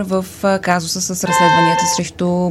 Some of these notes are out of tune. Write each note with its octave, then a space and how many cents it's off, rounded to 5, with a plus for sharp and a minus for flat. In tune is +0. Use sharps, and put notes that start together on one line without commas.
C5 +0 A5 +25